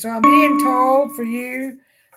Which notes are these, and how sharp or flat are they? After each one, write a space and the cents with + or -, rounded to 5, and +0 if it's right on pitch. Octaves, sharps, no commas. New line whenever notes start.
D4 -5 C#6 +0